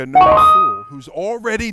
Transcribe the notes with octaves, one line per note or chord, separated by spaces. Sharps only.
F#5
C#6
D#5
C6
D#6